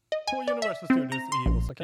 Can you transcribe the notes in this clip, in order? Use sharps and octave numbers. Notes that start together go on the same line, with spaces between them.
D#5
G#5
D5
E5
C4
A#5
C6
A#1